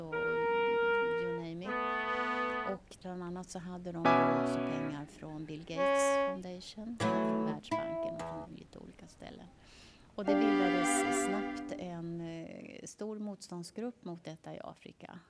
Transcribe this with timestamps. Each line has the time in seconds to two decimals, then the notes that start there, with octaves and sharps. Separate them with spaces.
0.12 A#4
1.65 A3 B3
4.05 B2 C#4 B4 E5 G#5 D6
5.76 C#4
7.00 E3 F#3 A3
7.71 E4
8.19 E2
10.28 B3 D4 G4 F5